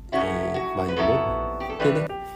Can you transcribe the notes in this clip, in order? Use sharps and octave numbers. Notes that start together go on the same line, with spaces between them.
A2 F#3 C#4 E4 F#4
F#4
B4
B2 F#3 B3 E4 A4
G4
A4
A2 E3 G3 D4 B4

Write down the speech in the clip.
えー、マインドってね